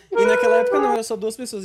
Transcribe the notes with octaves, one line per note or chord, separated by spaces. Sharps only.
A#4
B4
G4
G#4